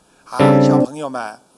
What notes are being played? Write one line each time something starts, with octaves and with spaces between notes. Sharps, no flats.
C#3 G3 C4 D4 A4